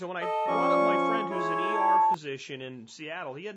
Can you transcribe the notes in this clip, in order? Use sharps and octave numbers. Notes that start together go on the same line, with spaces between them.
A4 D#5
F3 G3 C#4 C#6 D#6
F4
G#3 E4 G#4 C#5
A4 A5 A#5